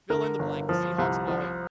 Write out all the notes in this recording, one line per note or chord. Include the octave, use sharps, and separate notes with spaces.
D3 A#4
G1
F3
C2
F3